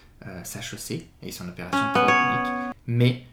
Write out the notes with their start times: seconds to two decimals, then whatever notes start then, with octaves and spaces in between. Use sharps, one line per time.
1.73 C#4
1.95 B3
2.08 C#5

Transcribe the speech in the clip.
euh, sa chaussée et son opération de travaux publics, mais